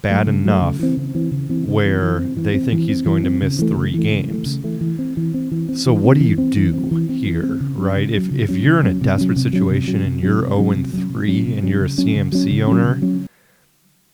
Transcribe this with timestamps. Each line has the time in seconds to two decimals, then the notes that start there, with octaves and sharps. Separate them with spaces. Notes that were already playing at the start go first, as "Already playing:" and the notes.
0.10 F#3 A3
0.27 C#3
0.45 F#3 A3
0.62 C#3
0.79 E3 C4
0.97 C#3
1.15 E3 C4
1.32 C#3
1.49 E3 C4
1.67 C#3
1.84 E3 C4
2.02 E3
2.19 C4
2.37 E3
2.54 C4
2.72 E3
2.89 C4
3.06 E3
3.24 C4
3.42 C#3
3.59 E3 A3
3.77 C#3
3.94 E3 A3
4.11 C#3
4.29 E3 A3
4.46 C#3
4.64 E3 A3
4.81 E3
4.99 C4
5.17 E3
5.34 C4
5.52 E3
5.69 C4
5.86 E3
6.04 C4
6.21 E3
6.38 C4
6.57 E3
6.73 C4
6.91 E3
7.09 C4
7.26 E3
7.43 C4
7.60 C#3
7.78 F#3 C#4
7.96 C#3
8.14 F#3 C#4
8.31 C#3
8.49 F#3 C#4
8.66 C#3
8.83 F#3 C#4
9.01 C3
9.18 F#3 C#4
9.36 C3
9.53 F#3 C#4
9.70 C3
9.88 F#3 C#4
10.05 C3
10.23 F#3 C#4
10.40 C3
10.57 F#3 C#4
10.76 C3
10.93 F#3 C#4
11.10 C3
11.28 F#3 C#4
11.45 C3
11.63 F#3 C#4
11.80 C#3
11.98 F#3 C#4
12.15 C#3
12.32 F#3 C#4
12.51 C#3
12.67 F#3 C#4
12.85 C#3
13.02 F#3 C#4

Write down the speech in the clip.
bad enough where they think he's going to miss three games. So what do you do here, right? If if you're in a desperate situation and you're 0 3 and you're a CMC owner,